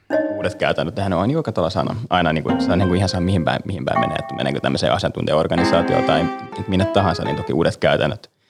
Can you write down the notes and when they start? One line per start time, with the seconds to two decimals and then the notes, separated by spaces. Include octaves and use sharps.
0.10 D4 D#4 C#5 D#5
2.49 E2 A#3 C4
2.82 C5
3.95 E5 G5 C#6
5.58 G#3 C4 E4 F#5
5.88 G4
6.52 A4
6.80 E4
6.96 G#4
7.25 A4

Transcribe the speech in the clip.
uudet käytännöt, tähän on joka tavalla sana. Aina niin kuin, se on niin kuin ihan sama mihin päin, mihin päin menee, että meneekö tämmöiseen asiantuntijaorganisaatioon tai minne tahansa, niin toki uudet käytännöt